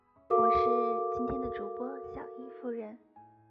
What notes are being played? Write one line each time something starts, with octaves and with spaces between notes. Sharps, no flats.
F#4 A4 A#4 F5 D6